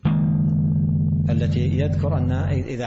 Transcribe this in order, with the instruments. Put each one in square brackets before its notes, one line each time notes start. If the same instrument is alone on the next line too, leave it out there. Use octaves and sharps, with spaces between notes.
[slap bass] F#1 D#3 G#3 A#3